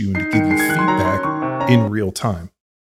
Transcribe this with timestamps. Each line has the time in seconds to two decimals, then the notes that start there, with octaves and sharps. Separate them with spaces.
0.15 D#4 C7
0.33 D#3 C#7
0.51 G#3 C7
0.60 G#6
0.69 D#3 F#6
0.79 C6
0.88 F#3 A#5
1.05 C#4 C6
1.23 D#3 C#6
1.42 C3
1.60 C#4 A#5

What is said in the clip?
you and to give you feedback in real time.